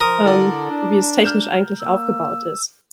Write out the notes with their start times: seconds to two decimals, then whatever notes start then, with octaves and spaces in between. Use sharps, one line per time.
0.01 F3 A#4 C6 D#6
0.24 D3 E4 A4 D5 A5
0.70 D4
1.24 F6 G6 E7
1.80 A#3 E6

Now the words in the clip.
ähm, wie es technisch eigentlich aufgebaut ist.